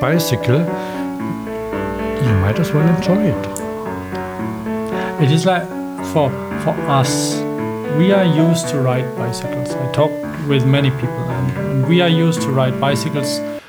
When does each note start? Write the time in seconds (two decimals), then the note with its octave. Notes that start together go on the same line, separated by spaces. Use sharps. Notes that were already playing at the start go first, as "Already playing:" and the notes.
Already playing: D4
0.14 E3
0.41 D4
0.67 F#3
0.94 C#4
1.19 A2
1.47 A3
1.72 G2
1.99 A3
2.26 D2
2.53 G3
2.79 F#3
3.06 D4
3.32 G2
3.59 A3
3.85 F#2
4.12 F#3
4.39 A2
4.66 A3
4.92 F#3
5.18 F#4
5.45 F#3
5.71 C#4
5.98 F#2
6.24 G3
6.51 D2
6.77 E3
7.04 D3
7.32 A3
7.58 A2
7.84 B3
8.11 F#3
8.38 E4
8.64 B2
8.90 A3
9.17 F#3
9.44 D4
9.70 E3
9.97 D4
10.23 D2
10.49 A3
10.77 D2
11.02 E3
11.29 F#2
11.56 G3
11.83 C#3
12.09 B3
12.36 A2
12.63 G3
12.89 A2
13.16 D4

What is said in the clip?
bicycle, you might as well enjoy it. It is like for for us, we are used to ride bicycles. I talked with many people, and, and we are used to ride bicycles